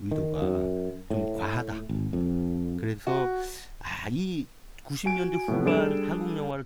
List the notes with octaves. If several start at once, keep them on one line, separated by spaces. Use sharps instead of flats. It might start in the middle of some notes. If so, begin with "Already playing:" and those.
D#3
F#2
A2
G#1
F2
F#4
F#4 G#5 D7
A2 C3 F3 B3
G3 D4 G#4 A4 D7 E7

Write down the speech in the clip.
의도가 좀 과하다. 그래서 아, 이 90년대 후반 한국 영화를